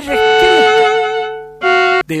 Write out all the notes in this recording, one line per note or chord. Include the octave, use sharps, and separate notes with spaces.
A4 F#5
F#4 F5